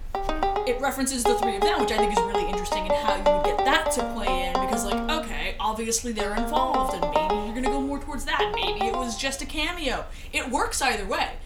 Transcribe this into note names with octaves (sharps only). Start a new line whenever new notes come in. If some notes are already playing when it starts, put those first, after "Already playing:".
G4
D#4
G4
G#4
G#4
G4
G#4
G#4
G#4
A#4
G#4
G#4
D#4
D4
D4
D4
G#4
G4
D#4
D4
A#3
C4
C4
A#3
A#3
G#3
A#3
C4
C4
D4
D4
D#4
G#4
G#4
G#4
A#4
G4
G#4
G4
F4